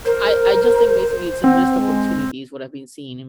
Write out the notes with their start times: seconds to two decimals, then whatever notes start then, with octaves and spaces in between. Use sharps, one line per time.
0.06 A#4 C5
1.44 C4 F#5
1.76 G#3